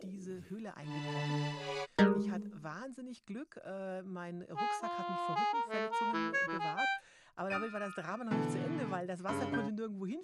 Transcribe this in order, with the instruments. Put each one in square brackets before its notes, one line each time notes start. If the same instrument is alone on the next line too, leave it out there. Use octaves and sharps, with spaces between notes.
[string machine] D3 A5 B5
G#4 C#5 F#5 G#5 B5 D6
[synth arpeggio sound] G3 G#3 A#4
[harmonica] G#4
F4
G#4
A#4
A3
A#4
E3
C#5
E3
G#4
G5
[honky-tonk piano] D#6 F6 A6 D7 D#7
B2 D3 E3 A4
G2 C#3 G#3
C#3 G6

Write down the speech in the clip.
diese Höhle eingebrochen. Ich hatte wahnsinnig Glück. Äh, mein Rucksack hat mich vor Rückenverletzungen bewahrt. Aber damit war das Drama noch nicht zu Ende, weil das Wasser konnte nirgendwo hin